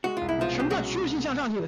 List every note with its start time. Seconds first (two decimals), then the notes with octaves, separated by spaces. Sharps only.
0.04 G#3 F#4
0.17 C2 F4
0.29 E4
0.38 B2 F3 F4
0.53 C#4
0.60 G4
0.70 F#3 G#3 F#4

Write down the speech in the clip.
什么叫趋势性向上性的？